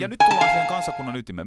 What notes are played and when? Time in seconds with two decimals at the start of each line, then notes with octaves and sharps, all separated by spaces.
0.20 G#5
0.31 A5
0.41 F5